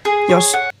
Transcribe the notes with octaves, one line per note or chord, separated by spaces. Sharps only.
G#4
C#5
F#5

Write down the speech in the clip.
jos